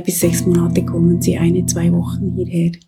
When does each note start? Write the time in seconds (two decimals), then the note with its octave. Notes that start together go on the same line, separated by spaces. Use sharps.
0.22 F2 B2 A#3 E4 C#5